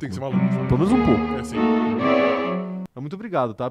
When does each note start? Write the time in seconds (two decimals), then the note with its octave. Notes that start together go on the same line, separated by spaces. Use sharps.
0.29 C3 F#3 G3
0.87 D#2 B3 G#4
1.53 A3 A#3 D#4 F#4 A4
2.00 B3 C4 E4 G#4 C#5 D5
2.46 F#3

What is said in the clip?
Tem que ser mano. maluco, de fato. Pelo menos um pouco. É, sim. Pelo menos um pouco. Mas muito obrigado, tá?